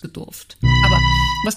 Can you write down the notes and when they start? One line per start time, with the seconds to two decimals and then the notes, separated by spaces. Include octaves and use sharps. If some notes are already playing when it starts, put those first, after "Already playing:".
0.63 B1 B2 D#3 B5